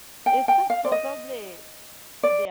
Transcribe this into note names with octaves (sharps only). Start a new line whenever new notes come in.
G5
G5
F5
D5
D#5
D5